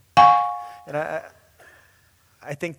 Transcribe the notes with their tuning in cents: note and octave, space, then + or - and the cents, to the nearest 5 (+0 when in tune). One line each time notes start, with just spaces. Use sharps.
F5 +35 G#5 -20 C#6 +0